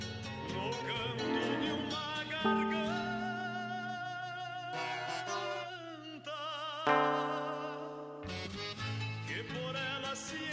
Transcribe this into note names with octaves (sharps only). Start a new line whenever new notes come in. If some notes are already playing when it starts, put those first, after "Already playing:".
C3 A#4
A#3 C#4 D#4 F4 A4
A3 G4 A5 D#6
B2 D#3
B2 E3 B3
G3 F4
D3 C4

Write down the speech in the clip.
no canto de uma garganta. Que por ela se